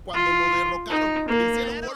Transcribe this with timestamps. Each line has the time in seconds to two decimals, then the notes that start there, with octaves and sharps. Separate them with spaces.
0.14 F4
0.90 D#4
1.28 A#3